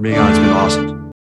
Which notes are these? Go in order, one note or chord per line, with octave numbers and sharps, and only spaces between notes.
E2 D3 A3 D4 D5